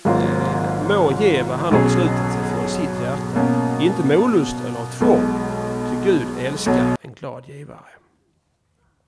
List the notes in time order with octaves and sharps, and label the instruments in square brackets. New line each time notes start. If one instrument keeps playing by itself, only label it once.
[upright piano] G#1 G#2 F#3 A#3 F4
B1 B2 F#3 C#4 G#4
B2 A#3 C#4
B1 B2 G#3
B1 B2 F#3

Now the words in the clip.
eh, må ge vad han har beslutat sig för i sitt hjärta, inte med olust eller av tvång, ty Gud älskar en glad givare.